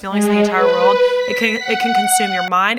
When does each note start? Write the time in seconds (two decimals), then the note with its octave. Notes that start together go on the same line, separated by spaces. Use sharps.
0.10 G#3
0.55 B4
1.17 B6
1.59 F#5